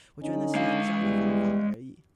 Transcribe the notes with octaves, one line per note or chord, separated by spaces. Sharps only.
D3 C#4 D#4
G#3 F5
E2 E3 G3